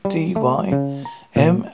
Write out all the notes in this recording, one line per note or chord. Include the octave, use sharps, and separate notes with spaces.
G3
A3
C#3
A#5
A#2